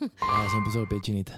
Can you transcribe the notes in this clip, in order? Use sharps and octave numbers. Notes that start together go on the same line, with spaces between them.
C6
D6
C7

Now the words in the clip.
Wow, se me puso la pechinita.